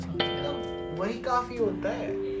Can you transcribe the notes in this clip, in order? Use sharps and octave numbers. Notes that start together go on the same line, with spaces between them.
A4 B4 D5 D#5 F5 G5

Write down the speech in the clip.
समझ गया। मतलब वही काफ़ी होता है।